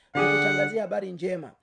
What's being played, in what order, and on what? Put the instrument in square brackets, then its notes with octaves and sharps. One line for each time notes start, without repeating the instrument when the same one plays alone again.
[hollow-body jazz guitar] D3 G4 G#4 [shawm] F#5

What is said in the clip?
tukutangazia habari njema.